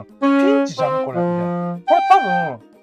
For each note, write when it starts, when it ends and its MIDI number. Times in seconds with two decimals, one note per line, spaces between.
0.22 0.62 61
0.78 1.03 60
1.15 1.73 53
1.88 2.48 79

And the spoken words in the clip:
うん。ピンチじゃん？これ？みたいな。これ多分、